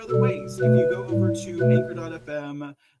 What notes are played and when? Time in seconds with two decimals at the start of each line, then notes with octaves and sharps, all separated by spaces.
0.11 B2 G3 A4
0.60 B2 A3 B4
1.10 A2 G3
1.60 B2 A3 B4